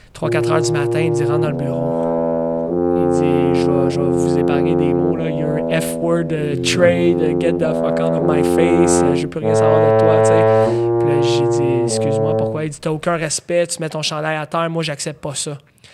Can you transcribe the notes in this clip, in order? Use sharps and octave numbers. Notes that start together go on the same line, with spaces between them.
A#2
E2
F2
F2
E2
F2
E2
F2
A2
A#2
A2